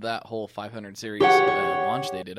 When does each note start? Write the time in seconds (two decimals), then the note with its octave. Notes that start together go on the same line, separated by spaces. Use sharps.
1.20 G4 C#5 F#5
1.47 C#5